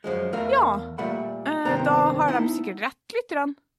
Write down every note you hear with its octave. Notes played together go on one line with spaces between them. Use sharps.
F#2 F3 G#3
E2 A3 A#4 E5 F5
A#2 G3 A3 E5 F#5 B5
G2 C3 D#3 B3 C4 A#5
B3 D#4 E4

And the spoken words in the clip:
ja, eh, da har de sikkert rett, lytterne.